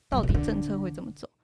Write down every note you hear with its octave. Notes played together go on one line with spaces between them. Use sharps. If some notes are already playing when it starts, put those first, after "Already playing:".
F#2
C3
D3
G2
D3